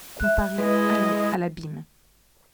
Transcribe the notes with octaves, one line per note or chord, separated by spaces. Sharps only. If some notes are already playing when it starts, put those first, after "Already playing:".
E5 F#6
G#3 E4 B4 D#5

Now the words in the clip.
comparé à l'abîme.